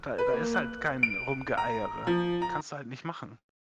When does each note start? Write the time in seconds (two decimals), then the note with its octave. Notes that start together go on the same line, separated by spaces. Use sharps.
0.18 B4
0.33 A#3
0.54 F#6
1.03 D7
1.58 A#5
2.07 F3
2.42 A#5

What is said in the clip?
Da, da ist halt kein Rumgeeiere. Das kannst du halt nicht machen.